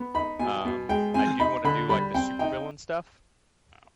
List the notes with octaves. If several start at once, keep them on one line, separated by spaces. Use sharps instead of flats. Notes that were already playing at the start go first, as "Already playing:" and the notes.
Already playing: B3
D#4 B5
B2 G#5
B2
G#3 G5
C4 G#5
D#4 B5
D3 B5
G3 B5
C4 G5
D#4 G5